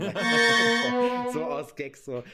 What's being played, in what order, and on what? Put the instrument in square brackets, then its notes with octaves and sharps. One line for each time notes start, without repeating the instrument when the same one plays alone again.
[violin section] A#3 C#6 G6 A6 A#6
B3